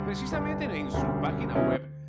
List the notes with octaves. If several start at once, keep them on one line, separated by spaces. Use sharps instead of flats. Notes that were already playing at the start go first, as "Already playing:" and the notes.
Already playing: D2 D3 G3
G1 G2 D3 G3 D4
E1 D2 D3 G3 C#4
B2 F#3 C#4 E4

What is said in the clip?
Y precisamente en su página web